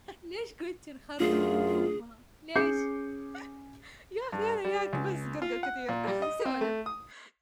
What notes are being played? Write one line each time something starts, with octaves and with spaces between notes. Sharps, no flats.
F#2 A3 D4 F4 G#4
C#4 G#4 D6 G6 C7 C#7
G2
G3
C#2
F4
F#5
A#2
G3
D#5
C4
A3
D#6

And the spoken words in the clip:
ليش قلتي نخرب أمها؟ ليش؟ يا أخي أنا وياك بس قرقر كثير. نسولف.